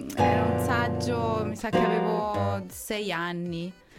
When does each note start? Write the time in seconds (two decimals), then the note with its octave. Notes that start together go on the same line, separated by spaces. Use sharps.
0.17 F#2 A#2 D3 F3 B3 G#5
1.73 F3 G3 A#3 F#4 C5
2.34 G2